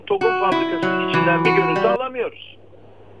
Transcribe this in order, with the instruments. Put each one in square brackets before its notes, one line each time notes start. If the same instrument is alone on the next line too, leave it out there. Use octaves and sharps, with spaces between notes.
[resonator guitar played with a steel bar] F#4
E4
F#3
E3
F#4
G3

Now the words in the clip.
TOG'un fabrikasının içinden bir görüntü alamıyoruz.